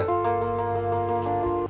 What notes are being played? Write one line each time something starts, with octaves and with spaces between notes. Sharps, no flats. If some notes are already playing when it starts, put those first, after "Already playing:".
Already playing: A4
F4
A#3
A#3
A#3
A#3
A#3
A#3
D4
F4